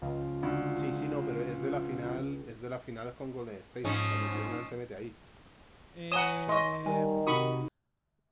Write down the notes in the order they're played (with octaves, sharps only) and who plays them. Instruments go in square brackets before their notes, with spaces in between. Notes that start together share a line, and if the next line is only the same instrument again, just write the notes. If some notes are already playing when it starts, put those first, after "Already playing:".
[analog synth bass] C#2 [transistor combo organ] F3 F4
[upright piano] D2
[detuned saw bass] G#2 [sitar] F3 C#4 D#4
[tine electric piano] C#5 G#5 A#5 [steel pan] F#5 D#6 [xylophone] E7 G7
[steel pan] D#5 [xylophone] C6 C#6
[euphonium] D#3 [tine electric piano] G3 A#4 [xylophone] G#5
[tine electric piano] C3 D#4 F#4 [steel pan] B5 C#6 D#6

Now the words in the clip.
Sí, sí, no, pero es de la final, es de la final con Golden State, cuando Cleveland se mete ahí. eh,